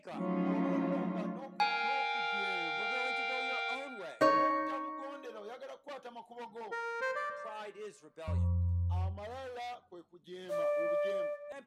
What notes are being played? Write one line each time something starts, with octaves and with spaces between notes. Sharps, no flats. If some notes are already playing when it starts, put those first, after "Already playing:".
F3 F#3 A3 C#4 D#4 F4
A#4 F5 G5 G#5
D#4 C#5
A#4
C5
D5
F2
D5